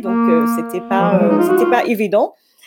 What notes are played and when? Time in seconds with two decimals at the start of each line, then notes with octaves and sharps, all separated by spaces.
0.02 A#3
0.90 A#3
1.00 F3
1.10 F#3
1.19 G#3
1.29 D#4
1.39 F4
1.49 F#4
1.58 F4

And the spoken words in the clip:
donc euh, c'était pas, euh, c'était pas évident.